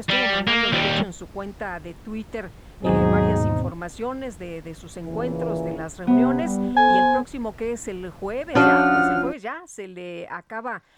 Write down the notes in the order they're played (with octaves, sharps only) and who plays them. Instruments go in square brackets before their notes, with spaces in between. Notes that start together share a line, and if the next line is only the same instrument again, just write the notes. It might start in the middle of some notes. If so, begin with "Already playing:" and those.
[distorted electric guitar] G3
A#3
D#2 G3
[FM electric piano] D#2 B2 C4 [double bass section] G#2 [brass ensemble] F#3 G#4 [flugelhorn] D#4
[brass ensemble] A#2 C#3 E3
[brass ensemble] C3 [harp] B3
[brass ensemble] G3
[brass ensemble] A4 C5 [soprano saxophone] G#5
[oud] F3 D4 F#4 [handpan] C#4 [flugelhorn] F#5 [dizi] F6